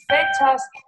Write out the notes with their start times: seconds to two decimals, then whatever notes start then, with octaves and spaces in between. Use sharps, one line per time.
0.10 G5